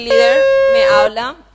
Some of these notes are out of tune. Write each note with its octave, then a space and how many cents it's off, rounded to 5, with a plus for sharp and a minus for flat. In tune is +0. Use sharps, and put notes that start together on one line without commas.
C#5 -45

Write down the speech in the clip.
líder me habla